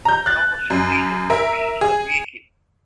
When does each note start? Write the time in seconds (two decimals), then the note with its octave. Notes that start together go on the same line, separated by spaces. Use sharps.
0.05 A#5 G6
0.26 F#6 A6
0.70 F#2
1.30 A#4 E5
1.81 G#4